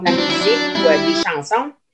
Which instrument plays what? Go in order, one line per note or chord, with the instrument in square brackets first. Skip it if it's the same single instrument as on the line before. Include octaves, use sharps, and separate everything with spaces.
[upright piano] F#3 [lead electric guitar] C4
[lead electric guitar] D4
E4
D4
[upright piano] G3 [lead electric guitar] E4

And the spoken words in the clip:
de la musique ou euh, des chansons,